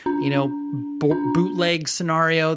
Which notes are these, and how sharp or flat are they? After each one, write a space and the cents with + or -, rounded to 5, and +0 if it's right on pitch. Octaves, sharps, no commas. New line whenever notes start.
D4 -30
D4 -20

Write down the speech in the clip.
you know, bo- bootleg scenario.